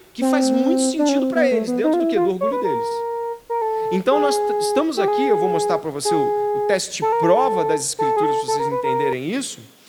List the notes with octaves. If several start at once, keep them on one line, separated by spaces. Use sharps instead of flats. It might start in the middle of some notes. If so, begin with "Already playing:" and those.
C4
D4
C#4
C4
B3
A3
B3
D#4
F4
E4
F4
C#5
B4
A#4
A#4
A4
G#4
G4
G#4
G#4
A4
A#4
A4
A4
G#4
A4
A4
A#4
B4
A#4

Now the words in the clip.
que faz muito sentido para eles, dentro do que? Do orgulho deles. Então, nós estamos aqui, eu vou mostrar para você o, o teste prova das Escrituras, para vocês entenderem isso.